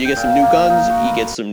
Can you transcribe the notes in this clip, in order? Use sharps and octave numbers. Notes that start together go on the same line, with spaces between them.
G5
A#2
A#3
F5
D#4
F#4
B4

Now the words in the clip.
you get some new guns, you get some